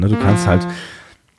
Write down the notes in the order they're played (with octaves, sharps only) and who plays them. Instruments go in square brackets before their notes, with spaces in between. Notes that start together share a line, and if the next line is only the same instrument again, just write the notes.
[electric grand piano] A#3
C3
F3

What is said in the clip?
Ne? Du kannst halt,